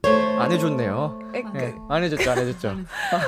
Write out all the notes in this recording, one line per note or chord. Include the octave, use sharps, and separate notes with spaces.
A3 C5 C#5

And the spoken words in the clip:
안 해줬네요. 에, 네, 안 해줬죠, 안 해줬죠.